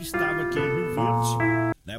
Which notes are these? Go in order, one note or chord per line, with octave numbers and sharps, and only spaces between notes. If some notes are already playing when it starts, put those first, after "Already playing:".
Already playing: E4
G3 F4
B3 A4
A#2
E4